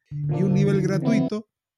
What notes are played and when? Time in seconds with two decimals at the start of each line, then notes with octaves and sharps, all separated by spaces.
0.11 D3
0.24 D3
0.29 A#2 D#3 F3 A#3 D4
0.51 D3
0.58 D#3
0.66 E3
1.02 C3 D#3 F#3 B3 E4